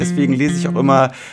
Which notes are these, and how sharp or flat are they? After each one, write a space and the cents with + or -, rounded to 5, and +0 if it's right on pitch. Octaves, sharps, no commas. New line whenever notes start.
F3 +20
F3 -5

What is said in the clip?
Deswegen lese ich auch immer